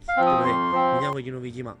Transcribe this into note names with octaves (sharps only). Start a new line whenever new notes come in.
F5
F3 C4
D#6
F2 C6
F3 C4